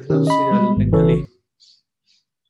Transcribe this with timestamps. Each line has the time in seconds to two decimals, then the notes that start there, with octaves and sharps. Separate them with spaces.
0.10 D#3 C#4 G4
0.27 D#5 B5
0.51 G3 G#3 B3
0.77 G#1
0.93 G#1 C#3 E3 A4 C#5